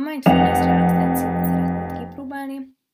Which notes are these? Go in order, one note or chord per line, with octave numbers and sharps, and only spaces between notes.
F1 F2 F#5 F7